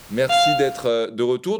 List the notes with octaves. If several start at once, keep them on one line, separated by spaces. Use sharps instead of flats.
F5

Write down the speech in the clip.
Merci d'être euh, de retour.